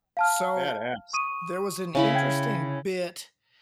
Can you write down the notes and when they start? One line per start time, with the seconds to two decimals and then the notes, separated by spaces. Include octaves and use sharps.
0.17 F5 A5 F6
1.13 C#6 D#6 D#7
1.95 C#3 E4 B5
2.13 C#5 G5 G#6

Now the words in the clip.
so Badass. there was an interesting bit.